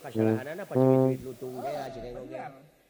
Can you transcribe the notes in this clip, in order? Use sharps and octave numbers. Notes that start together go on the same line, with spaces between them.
A2
C3